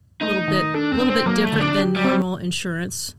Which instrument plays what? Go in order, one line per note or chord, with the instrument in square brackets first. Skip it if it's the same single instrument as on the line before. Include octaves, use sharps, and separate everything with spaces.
[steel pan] A3 [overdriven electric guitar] D#4
[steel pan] D#3
[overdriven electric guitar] D4 [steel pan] A4
[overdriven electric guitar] C4
[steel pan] D4
[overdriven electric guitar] C4
[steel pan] F#3 [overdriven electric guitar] A#3
[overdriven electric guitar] A3
[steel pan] D3
[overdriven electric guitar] D4
[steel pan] G4
[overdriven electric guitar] G3
[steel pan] C4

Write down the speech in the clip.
little bit little bit different than normal insurance.